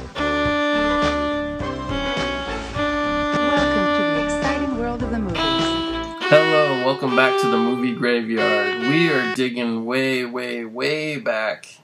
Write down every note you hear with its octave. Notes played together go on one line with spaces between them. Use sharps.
D4
C#4
D4
E4
F#4
G4
F#4
F#4